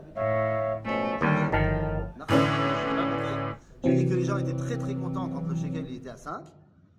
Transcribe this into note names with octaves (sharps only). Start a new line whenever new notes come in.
A2 C#5 E5 F5
B2 F3 A3 C#4
D#2 A2 D3 G3
G1 D#3 F3 A5 F6
A2 D3 E3 C#4 D4
C3 E3 F#3 C4